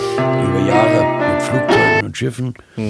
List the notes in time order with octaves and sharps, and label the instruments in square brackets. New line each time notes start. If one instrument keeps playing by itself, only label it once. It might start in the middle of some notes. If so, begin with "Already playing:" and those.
Already playing: [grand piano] A#2 [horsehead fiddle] G4
[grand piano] C3
[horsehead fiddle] D#4
D4
A4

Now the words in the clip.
über Jahre mit Flugzeugen und Schiffen